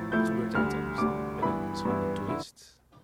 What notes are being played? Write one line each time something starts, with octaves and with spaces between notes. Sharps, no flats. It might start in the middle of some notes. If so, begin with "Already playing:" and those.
Already playing: A2 F3 A3 E4 A6
A2 F3 A3 E4 G6
D2 D3 G3 F6
D2 D3 G3 D6
G2 E3 B3 E4 B5
G2 E3 B3 E4
D3 E4